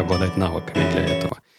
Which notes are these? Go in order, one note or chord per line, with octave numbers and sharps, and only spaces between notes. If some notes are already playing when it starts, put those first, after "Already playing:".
Already playing: E2 D3 F#3
D5
F#2 C#3 E3
C#5